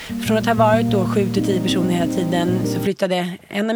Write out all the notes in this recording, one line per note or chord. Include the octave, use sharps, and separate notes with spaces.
G3 A#3
A#2
G3 A#3
A#2
G3 A#3
A#2
G3 A#3
G3
C4 D#4
G3
C4 D#4
G3
C4 D#4
G3
C4 D#4
A#2
G3 D4 G4 A#4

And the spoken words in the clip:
Från att ha varit då sju till tio personer hela tiden så flyttade en av